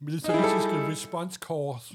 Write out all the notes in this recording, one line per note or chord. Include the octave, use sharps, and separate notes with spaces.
G3 D#4 E4 G#4 A4